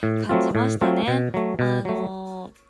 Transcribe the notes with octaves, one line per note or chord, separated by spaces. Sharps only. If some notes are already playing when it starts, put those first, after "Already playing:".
A2
F#3 A3 C4 F4
A2
F#3 A3 C4 F4
B2
F#3 A3
B2
F#3 A3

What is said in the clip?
感じましたね。あの、